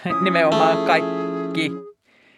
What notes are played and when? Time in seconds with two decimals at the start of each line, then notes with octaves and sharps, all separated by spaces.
0.10 F3 C#4 E4 D#6
0.52 A3 G#4